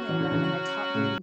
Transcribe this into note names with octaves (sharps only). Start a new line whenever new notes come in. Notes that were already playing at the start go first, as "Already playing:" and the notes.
Already playing: F#3 C#4 F#4
E3
D3
C#3 E3
A2 C#3